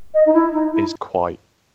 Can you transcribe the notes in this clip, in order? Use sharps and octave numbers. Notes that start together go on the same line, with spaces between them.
D#5
D#4
E4
D#4
E4